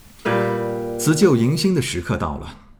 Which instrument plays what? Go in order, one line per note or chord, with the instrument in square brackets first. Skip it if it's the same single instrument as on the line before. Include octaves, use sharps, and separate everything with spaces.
[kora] A#2 G3 B4 F5